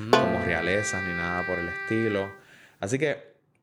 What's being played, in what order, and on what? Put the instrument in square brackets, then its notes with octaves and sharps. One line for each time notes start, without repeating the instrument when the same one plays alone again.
[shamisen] F3 A3 B4 [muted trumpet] G4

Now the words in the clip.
como realezas ni nada por el estilo. Así que